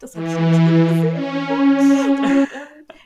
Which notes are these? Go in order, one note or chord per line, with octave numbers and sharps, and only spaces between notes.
E3
C#4